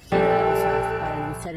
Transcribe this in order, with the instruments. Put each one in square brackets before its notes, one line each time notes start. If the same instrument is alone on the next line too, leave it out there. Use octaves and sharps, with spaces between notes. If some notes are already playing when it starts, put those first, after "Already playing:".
[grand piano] A#1 [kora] G3 [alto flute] A4 [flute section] G5 A5 F#6